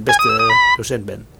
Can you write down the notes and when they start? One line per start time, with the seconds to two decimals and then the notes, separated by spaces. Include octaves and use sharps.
0.09 G#5
0.19 D#6
0.29 E6
0.39 D#6
0.50 B5